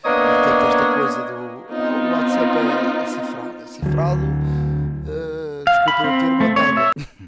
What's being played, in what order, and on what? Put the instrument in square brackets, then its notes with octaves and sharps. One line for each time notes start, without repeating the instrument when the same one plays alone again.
[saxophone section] A#3 B3 D4 C#5 D#5
[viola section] B3 C4 D#4 F4
[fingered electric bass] D2 F#3
[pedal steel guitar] F5
B5
C4
A3
C#5
E5